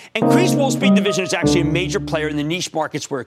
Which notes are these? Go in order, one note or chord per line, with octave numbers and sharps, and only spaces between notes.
C#3 A#3 C4 D#4
G3 D#5
D#5
C#2 D3 D4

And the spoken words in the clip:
And Cree's Wolfspeed division is actually a major player in the niche markets where it